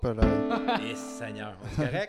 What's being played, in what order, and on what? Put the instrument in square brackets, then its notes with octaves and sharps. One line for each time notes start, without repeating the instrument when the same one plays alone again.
[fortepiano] A3 D4 [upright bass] C4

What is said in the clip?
Pelaye. Eh, Seigneur, on est correct?